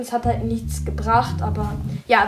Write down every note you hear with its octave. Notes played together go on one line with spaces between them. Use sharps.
C2 F#2 A#2 A3
D2
G#2 B2
F2 D#3 F3 F#3
D#1 C2 D3
C3 E3 G#3 A3